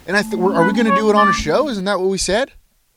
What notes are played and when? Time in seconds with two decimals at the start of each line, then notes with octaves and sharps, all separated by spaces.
0.17 A3
0.31 A3
0.45 C#4
0.60 A3 B4
0.74 G#3
0.89 A3 C#5
1.02 A3
1.17 D5